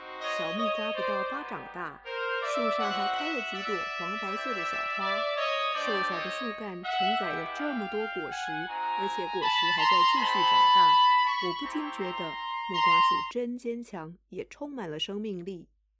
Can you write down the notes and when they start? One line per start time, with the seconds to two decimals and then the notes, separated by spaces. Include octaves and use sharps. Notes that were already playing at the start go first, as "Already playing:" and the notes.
Already playing: C4 D#4 F#4
0.20 C#5 D#5
0.57 C#5 D#5
0.93 C5 D5
1.31 G3 B3 D#4 G4
2.04 A#4 C5
2.41 D5 E5
2.78 C4 D#4 F#4 E5 F#5
3.15 E5 F#5
3.52 D5 E5
4.25 C4 E4 G4
4.99 D5 E5
5.36 C#5 D#5
5.73 A3 D4 G4 C5 D5
6.10 C#5 D#5
6.83 E5 F#5
7.20 G#3 B3 E4 G4
7.57 F5 G5
8.31 F#5 G#5
8.67 C4 D#4 F#4 G#5 A#5
9.41 A5 B5
9.78 A#5 C6
10.15 G#3 C4 D#4 A5 B5
11.25 B5 C#6
11.63 A3 C4 E4 G4 A#5 C6
11.99 A#5 C6
12.73 A#5 C6